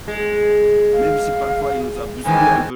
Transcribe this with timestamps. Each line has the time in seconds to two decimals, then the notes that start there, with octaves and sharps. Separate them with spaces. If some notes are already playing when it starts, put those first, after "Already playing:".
0.08 G#3
0.93 F5
2.25 G#2 D#3 E3 G#5